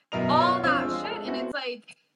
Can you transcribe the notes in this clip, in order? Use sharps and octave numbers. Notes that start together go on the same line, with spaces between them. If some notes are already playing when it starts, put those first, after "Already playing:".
F#2 B2 E4 A#4 D#5 F7
F4 C#5
F3 C4 D4 F4 C5 E6
G#3
A4
B3 C4 E4 F#4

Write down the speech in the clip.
all that shit and it's like